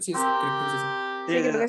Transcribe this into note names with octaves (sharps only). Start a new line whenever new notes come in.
C4 G4 A#4